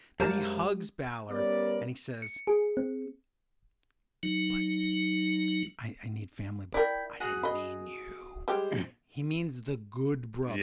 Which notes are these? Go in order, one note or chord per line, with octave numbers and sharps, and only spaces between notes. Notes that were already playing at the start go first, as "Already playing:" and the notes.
F#2 G#3 A#3 G4 C5 A5
G3 B3 C#4 A#4 B4 D5
C#7
G#4
C4
F#3 D#4
E4 A#4 D5 G5
F#4 G#4 F#5
D#5 B5
G3 G#3 G4 C5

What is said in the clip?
Then he hugs Balor and he says, "But I I need family, but I didn't mean you." He means the good brothers.